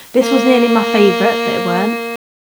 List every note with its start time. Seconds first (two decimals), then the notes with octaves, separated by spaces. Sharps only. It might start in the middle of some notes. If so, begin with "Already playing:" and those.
0.22 A#3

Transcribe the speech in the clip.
This was nearly my favourite, but it weren't.